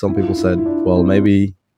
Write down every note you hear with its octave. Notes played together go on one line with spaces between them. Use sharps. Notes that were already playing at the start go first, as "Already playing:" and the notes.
E4
F4
E4
E4
E4
D4
C4